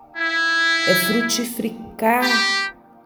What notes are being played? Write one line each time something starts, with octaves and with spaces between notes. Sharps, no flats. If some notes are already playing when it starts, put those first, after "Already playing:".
E4
G4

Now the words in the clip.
é frutificar